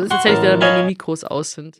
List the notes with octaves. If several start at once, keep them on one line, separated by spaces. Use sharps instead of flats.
F#4 F#5 C6
A1 A#4 A5
C#5 D#5 F5 G#5 A5 B5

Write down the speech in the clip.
das erzähle ich dir dann, wenn die Mikros aus sind.